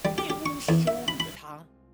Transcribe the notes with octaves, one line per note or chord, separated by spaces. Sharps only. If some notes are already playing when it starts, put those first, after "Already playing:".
G3
G4
G4
C#6
E2
E5
B5
B5